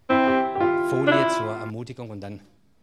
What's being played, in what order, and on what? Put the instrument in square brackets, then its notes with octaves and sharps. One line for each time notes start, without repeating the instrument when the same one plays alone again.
[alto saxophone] C4 [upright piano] E4
[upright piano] G4
G4
F4
[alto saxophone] D4
E4